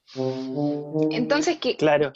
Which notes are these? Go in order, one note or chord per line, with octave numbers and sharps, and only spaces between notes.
C3
D3
D#3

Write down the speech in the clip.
Entonces, que, Claro.